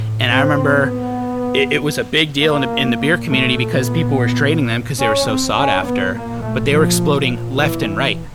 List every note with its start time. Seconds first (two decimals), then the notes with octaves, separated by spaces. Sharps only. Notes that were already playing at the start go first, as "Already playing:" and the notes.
Already playing: A2
0.30 C4
0.73 B3
2.43 A#2 A#3
3.29 A3
3.72 B3
5.00 C#4
5.28 C4
5.57 C#4
5.85 A#2 B3
6.13 A#3
6.42 A3
6.71 F3
7.56 E3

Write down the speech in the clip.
And I remember it, it was a big deal in the, in the beer community because people were trading them because they were so sought after. But they were exploding left and right.